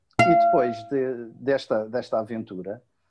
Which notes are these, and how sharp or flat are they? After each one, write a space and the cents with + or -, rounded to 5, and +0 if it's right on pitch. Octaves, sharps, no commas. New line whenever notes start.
F5 -30